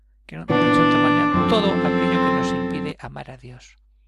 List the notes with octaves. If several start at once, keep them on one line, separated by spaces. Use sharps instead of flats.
A#2 E3 B3 D4
F#2 F3 C4 A4